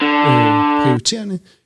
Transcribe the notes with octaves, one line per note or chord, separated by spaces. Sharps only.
D3